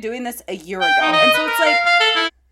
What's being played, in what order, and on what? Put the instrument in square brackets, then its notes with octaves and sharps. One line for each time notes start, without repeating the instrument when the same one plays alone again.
[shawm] G5
D#4
D#5
B4
A#4
F5
F5
A4
E4